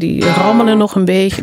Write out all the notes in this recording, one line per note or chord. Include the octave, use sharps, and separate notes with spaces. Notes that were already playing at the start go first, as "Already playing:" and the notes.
C#3 G#3 C4 E4 F#4 C5